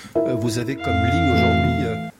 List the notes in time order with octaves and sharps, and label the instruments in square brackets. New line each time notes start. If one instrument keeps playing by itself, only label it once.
[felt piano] E4 A#4 E5
[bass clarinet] F2 [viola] F5
[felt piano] E3 A3 F#4